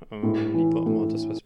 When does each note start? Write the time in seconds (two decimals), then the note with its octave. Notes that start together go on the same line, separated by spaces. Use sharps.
0.23 A2
0.54 E3
0.86 A2